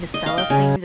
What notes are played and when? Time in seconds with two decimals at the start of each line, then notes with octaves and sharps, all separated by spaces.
0.14 D#5
0.26 F5
0.38 G5
0.50 C#3 G#5